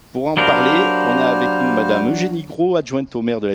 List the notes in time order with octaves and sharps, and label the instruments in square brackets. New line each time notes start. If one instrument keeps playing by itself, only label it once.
[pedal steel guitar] F#3 D4 A#4 [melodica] G3 A#3 C5